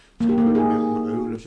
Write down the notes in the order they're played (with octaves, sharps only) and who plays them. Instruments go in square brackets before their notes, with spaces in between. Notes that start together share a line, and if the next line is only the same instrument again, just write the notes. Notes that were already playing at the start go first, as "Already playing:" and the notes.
[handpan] A#3
G4
A#3
D#4
G#4